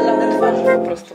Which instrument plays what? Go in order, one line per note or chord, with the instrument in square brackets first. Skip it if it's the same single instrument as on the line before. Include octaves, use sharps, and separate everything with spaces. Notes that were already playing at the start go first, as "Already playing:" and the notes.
Already playing: [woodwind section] A2 F3 G#3 C4 D#4
C#2 C3 F3 A3 G4 A4
A#4 C5